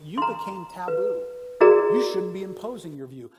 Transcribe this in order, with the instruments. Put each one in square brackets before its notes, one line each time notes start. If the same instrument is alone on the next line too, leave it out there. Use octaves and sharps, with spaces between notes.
[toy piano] A#5 C6
B4
E4 F#4 G#4 A#4 D5 A#5